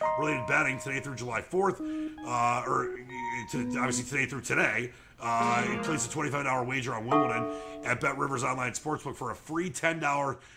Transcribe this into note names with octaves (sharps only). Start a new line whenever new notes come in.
D#5 A#5 C6
D#4
G#5
F#4
A#5
B3
F3 G#3 A#3 F5
D4 A4 E5 F#5 C#6 D#6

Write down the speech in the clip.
related betting today through July 4th. Uh, or to, obviously today through today. Uh, you place a $25 wager on Wimbledon at Bet Rivers Online Sportsbook for a free $10